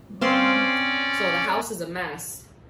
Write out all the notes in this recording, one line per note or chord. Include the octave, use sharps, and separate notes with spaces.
C4 C#4 D5 F5 C6